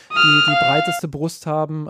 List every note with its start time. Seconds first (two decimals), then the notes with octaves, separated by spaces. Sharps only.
0.12 D#6 F6
0.50 F5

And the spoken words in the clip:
die, die breiteste Brust haben.